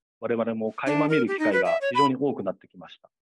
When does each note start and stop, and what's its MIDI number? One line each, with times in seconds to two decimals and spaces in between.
0.87 1.08 62
1.10 1.22 70
1.28 1.38 67
1.39 1.53 63
1.53 1.61 71
1.65 1.78 76
1.81 1.90 73
1.95 2.05 83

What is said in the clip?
我々も垣間見る機会が非常に多くなってきました。